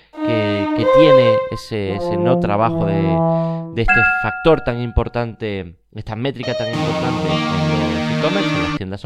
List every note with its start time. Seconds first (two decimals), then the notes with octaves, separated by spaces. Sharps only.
0.17 D#4
0.81 C5
1.88 F3
2.61 E3
3.88 F#5 F6 G#6 E7
6.44 D#5
6.73 F2 D#3
7.29 A#3
8.21 D4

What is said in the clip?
que, tiene ese, ese no trabajo de, de este factor tan importante, esta métrica tan importante en los e-commerce, en las tiendas